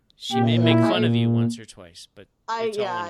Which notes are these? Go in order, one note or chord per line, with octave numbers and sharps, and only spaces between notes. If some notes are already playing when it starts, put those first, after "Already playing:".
A#2 G4
E4
A#2